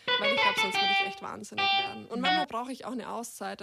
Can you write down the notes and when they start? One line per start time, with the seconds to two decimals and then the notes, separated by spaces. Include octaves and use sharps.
0.08 B4
0.24 C#5
0.38 A4
0.42 B4
0.58 A4
0.75 G4
1.58 G4
2.25 F#4